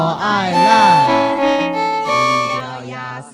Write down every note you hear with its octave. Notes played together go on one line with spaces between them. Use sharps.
C4 A5
C#4 E4
C#4 D#4
A4
D5 C#6